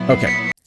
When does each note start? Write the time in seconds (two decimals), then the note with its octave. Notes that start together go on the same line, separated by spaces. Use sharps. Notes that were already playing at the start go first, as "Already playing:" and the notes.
Already playing: A#2 F#3 B3 E4
0.10 C7
0.27 B6 C#7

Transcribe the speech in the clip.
Okay.